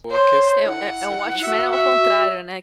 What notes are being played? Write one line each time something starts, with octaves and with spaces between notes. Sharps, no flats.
C5 C#5
E4 F#5
F#4 E5
E5